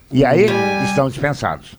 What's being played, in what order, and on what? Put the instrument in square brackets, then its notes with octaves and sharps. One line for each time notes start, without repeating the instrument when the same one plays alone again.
[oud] G3 [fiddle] G#5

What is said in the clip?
E aí o... estão dispensados.